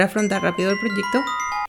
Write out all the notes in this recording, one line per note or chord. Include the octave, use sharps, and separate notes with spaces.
C7
C6
F7
B6
F6
B5
A#6
D#6
C7
G#5